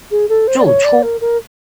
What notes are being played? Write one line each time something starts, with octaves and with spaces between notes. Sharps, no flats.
G#4
A4
C5
D5
C#5
D5
A#4
A#4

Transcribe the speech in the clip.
住出。